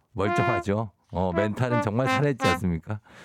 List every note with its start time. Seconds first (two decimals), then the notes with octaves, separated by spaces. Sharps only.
0.26 F4
1.33 E4
1.70 D4
2.05 C4
2.42 C4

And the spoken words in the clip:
멀쩡하죠. 어, 멘탈은 정말 살아있지 않습니까?